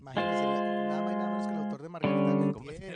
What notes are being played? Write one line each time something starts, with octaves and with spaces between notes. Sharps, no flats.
G#3 F4 C5
D3 G3 C#4